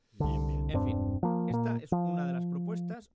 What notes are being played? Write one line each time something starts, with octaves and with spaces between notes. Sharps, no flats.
C2 D3
E1 G2 C4 D4
F3 A#3
A#2 A#3
F3